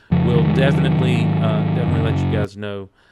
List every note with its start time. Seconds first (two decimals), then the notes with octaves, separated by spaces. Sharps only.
0.11 F2 C#3 F3
0.33 D#3 F#3
0.47 G#3
0.55 D#3 F#3
0.99 G#2
1.88 F#2 C#3